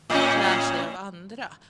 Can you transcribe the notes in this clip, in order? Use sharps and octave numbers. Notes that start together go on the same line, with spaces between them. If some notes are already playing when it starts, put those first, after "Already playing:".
A2 C#4